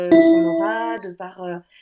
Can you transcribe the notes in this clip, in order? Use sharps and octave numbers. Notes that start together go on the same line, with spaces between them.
E4